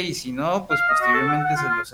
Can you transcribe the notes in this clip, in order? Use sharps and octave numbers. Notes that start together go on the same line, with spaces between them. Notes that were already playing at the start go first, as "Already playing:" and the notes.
F5
D#5
F#4
A4
F#5
F#5
F4
F4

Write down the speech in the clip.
y si no, pues posteriormente se los